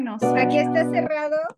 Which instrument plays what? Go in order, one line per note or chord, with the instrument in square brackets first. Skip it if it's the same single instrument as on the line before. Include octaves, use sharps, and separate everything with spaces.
[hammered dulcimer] B2 B3 D4 D5